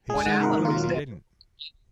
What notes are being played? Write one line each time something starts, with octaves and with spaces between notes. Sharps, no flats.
G#3 G#4
G#2 F#5
D#3 A#4
D#2
F4
F#3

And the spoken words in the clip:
He when said Alan he would, and he step didn't.